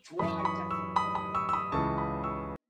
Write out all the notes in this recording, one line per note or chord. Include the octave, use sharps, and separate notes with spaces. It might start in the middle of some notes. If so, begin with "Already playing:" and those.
F#2 E3 B5 D#6
C#6
B5 D#6
C#6 E6
B5 D#6
B5 D#6
C#6 E6
E6
B5 D#6
C#2 C#3 E3 A5 C#6
B5 D#6
C#6 E6